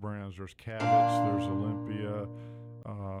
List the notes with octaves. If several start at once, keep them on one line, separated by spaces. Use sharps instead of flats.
A#2 D4 F5